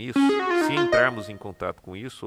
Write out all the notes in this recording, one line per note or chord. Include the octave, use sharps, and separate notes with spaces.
C#4
G#4
F#4
F4
D#4
F4
D#5